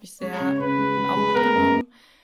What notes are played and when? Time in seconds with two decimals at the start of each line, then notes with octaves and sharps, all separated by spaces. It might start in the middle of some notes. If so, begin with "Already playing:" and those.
0.21 G#3 C#5
0.40 C#3
0.59 C#3 B4
0.78 G#3
0.97 G#3
1.17 G#3
1.35 B3 A#4
1.55 F#2